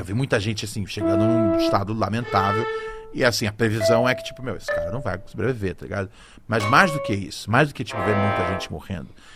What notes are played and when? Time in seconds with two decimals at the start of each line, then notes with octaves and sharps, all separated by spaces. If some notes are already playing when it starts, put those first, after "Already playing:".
1.01 E4
2.23 A4
3.81 E5
4.68 D5
6.60 C#5 C6
7.91 B1 F2 C3 E3